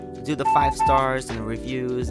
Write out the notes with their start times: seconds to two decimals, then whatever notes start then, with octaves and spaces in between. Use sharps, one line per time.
0.45 A5
0.80 A5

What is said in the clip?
do the five stars and the reviews.